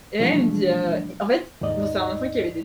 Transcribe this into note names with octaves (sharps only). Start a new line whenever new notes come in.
B2 E3 F3 G3 A3 D4
D#2 G#2 D#4 D5 D#5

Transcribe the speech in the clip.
Et là, il me dit euh, En fait, bon, c'est un enfant qui avait des